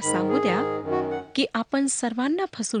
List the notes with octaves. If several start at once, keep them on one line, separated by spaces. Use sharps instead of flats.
G#2 D#3 B5
G#4
G#2 D#3
F#2 D#3
F#4
F#5